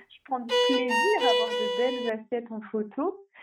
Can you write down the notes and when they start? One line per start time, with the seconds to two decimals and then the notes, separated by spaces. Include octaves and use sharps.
0.50 B4
0.89 A#5
1.19 B4
1.49 B4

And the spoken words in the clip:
je prends du plaisir à avoir de belles assiettes en photo